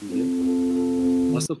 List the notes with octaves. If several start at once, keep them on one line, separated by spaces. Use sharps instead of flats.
C4 F4 A4
C4 F4 A4
C4 F4 A4
C4 F4 A4
D#3